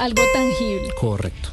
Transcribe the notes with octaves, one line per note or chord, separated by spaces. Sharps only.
C5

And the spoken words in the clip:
Algo tangible. Correcto.